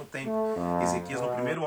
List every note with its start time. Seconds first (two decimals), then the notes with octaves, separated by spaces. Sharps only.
0.24 A3
0.57 F2
1.14 B2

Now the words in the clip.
o templo. Ezequias no primeiro